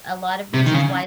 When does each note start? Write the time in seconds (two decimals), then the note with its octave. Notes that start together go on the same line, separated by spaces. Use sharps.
0.54 C3
0.66 D#3
0.74 C#3